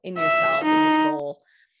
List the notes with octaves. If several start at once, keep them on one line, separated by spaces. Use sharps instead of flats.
E5
D#4